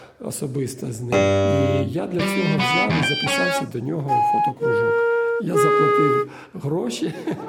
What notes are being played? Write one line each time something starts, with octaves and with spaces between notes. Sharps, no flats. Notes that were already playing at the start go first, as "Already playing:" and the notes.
G2
G3
B3
E2
G5
C#4
G#5
A#4
G#4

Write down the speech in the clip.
особисто з ним. І я для цього взяв і записався до нього у фотокружок. Я заплатив гроші